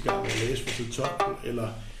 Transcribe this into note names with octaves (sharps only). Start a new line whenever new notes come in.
G3 G4
F3 F4
G3 G4